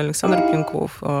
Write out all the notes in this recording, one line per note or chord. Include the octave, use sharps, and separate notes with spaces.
D#4 E4 G4 F5